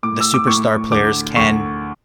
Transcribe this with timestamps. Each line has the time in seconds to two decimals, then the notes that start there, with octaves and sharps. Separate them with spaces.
0.03 A2 D6
0.20 E6
0.34 D6
0.47 A2 C#6
0.92 D2 D6
1.36 D2 C#6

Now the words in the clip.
the superstar players can